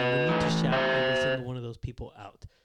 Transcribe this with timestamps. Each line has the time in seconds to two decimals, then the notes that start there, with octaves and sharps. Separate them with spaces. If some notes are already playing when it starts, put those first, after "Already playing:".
Already playing: B4 D#5
0.29 A2 E3
0.72 C5 E5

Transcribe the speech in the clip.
And we need to shout every single one of those people out.